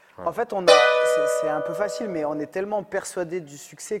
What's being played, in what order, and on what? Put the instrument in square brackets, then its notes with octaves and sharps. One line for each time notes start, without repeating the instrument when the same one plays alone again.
[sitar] B4 D5 D#5